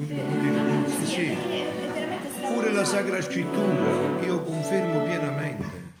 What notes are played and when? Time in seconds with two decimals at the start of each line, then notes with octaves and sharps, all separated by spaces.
0.15 D3 A3 D4 F#4
1.25 F#3 B3 F#4 D5
2.33 B3 F#4 D5
3.41 D3 F#3 B3 E4
4.51 D4 A4 E5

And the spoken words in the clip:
Sì, sì. È, è Pure la Sacra Scrittura, io confermo pienamente.